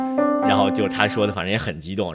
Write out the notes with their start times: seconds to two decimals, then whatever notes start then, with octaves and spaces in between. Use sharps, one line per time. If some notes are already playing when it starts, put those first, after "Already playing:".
Already playing: C4
0.18 D4
0.42 C4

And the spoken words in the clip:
然后就他说的，反正也很激动。